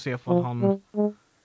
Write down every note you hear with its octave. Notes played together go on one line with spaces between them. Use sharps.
F3
G3
G#3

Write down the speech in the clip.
se ifall han